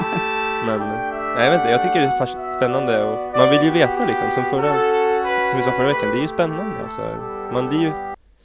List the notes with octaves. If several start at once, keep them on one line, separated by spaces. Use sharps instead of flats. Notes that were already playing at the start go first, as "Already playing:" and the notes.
Already playing: A3 E4 G4 A5
A3 D4 G4 G5
E5
F#5
B3 F#4
E5
D5
B3 F#4 D5
G4
G4
C#4 F#4 A4
B4
B4
A3 E4 G4 B4
G4
G4
A4
G3 B3 E4 G4 A4
A4
G4